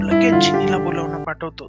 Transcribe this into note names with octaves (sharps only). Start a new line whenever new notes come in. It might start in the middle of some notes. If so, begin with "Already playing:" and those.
Already playing: G2
E4
D3 F4
G4
D3